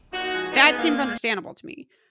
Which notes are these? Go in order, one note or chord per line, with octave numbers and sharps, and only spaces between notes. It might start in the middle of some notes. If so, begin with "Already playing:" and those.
A#2 D#4 F#4
F3 G#3
D3 B3 D#4
B3
G#3
A#3
A#2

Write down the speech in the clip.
That seems understandable to me.